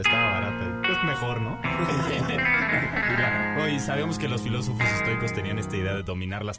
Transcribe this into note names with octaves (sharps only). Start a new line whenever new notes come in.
A#2 F3 G#4
F#4
E2 C3 E3
C4
B3
A#3
A3
G#3
A3
G#3
G3
G#3
G#2 F3
F#2 D#3 G#3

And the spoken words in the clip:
Estaba barata. Y, pues mejor, ¿no? y la, oh, y sabemos que los filósofos estoicos tenían esta idea de dominar las